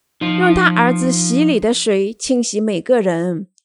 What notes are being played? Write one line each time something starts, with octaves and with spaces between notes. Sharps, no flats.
F3 D#4 F4